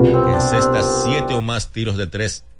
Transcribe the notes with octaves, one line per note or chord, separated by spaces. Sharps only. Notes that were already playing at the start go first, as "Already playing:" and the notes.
Already playing: C2 B2 B3 F4
C4
D4
C4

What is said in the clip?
que encesta siete o más tiros de tres